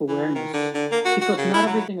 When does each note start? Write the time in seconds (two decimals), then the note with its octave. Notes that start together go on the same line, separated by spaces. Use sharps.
0.08 E3
0.35 D#3
0.53 D3
0.74 D3
0.92 A#3
1.05 F#4
1.21 F#4
1.38 C#3
1.54 E4
1.67 F#3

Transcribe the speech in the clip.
awareness, because not everything